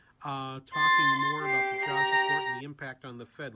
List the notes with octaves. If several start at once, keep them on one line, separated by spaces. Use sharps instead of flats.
C6 A6
G4 C7
G4 A#5